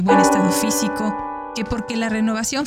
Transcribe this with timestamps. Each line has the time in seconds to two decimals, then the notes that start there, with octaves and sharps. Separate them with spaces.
0.08 C#4 D4 G4 A#4 B4 G#5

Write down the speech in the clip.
buen estado físico que porque la renovación